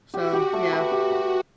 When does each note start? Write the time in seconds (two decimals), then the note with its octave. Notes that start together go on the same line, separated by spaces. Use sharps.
0.14 F#4 G4
0.33 G4
0.53 A3
0.72 B4
0.92 G4
1.12 B4